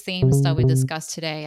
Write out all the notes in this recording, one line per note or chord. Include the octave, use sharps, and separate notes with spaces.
C3
C#3
B2
C3